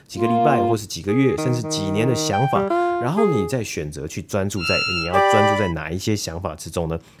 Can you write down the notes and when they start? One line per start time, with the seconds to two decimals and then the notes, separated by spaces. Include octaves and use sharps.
0.16 A#3 F4
1.09 G#4
1.38 D#3
1.63 D#3
2.33 G5
2.55 G3
2.70 F4
3.18 G#4
4.60 E6 F6
5.14 G4 D5 B5